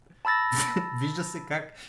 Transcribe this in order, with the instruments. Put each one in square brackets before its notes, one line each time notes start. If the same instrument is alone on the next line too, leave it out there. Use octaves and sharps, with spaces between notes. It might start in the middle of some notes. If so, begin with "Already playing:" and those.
[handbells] A5 B5 E6 A6 A#6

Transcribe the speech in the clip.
Вижда се как